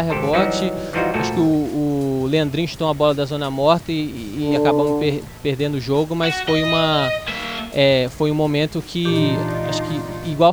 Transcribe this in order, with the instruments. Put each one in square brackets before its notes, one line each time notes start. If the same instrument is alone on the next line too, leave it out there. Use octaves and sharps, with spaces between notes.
[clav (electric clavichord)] G#1 G4 A4 C5 A5
E3 F#3 G3 C#4 D#4 F#4
E3 F3 G3 D#4 F4 F#4
A#2 F3 A3 F#4 A4
[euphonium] D3
[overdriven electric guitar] F#4
D#5
A#3 E5
[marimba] A#2 E3 G4 [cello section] D4 D#4 F4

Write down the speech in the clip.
rebote, acho que o, o Leandrinho chutou uma bola da zona morta e, e acabamos per, perdendo o jogo, mas foi uma é, foi um momento que acho que igual